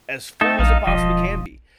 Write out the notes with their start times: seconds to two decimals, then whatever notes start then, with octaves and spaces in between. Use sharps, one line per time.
0.41 A3 D#4 A4
0.59 A#1 D#4 F5
0.87 E1 F3 D#5